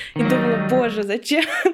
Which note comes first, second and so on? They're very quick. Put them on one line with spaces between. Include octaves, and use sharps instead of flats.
D#3 A#3 F#3 D#4 G3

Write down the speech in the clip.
И думала, боже, зачем?